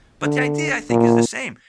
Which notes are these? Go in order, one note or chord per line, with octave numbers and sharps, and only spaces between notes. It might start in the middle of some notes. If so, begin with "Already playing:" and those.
D3
A#2